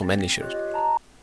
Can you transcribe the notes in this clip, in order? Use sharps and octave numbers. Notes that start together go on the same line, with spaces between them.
C4 A6 A#6
F4 G4 C#5 D#5 F#6
A5 A#5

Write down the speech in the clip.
Ja,